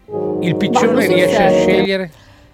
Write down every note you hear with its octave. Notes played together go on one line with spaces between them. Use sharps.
G#2 D#3 F#3 G#4
G#2 D#3 F#3 C#4 B4
C#5
E2 D#3 F#3 A#3 D#4 C#5